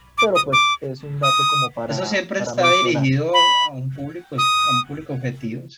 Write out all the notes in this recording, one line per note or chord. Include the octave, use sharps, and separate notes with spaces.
D6
D#6
D6
D#6
D6
B5
D#6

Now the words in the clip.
pero pues es un dato como para... Eso siempre para está mencionar. dirigido a un público, a un público objetivo.